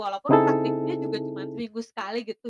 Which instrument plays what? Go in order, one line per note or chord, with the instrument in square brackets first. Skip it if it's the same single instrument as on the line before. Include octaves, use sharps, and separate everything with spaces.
[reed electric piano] C#3 C4 D#4 E4 G#4 A4